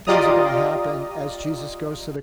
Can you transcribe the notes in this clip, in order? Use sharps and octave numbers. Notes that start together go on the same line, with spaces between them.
F4 G4 D5 D#5 A#5 D#6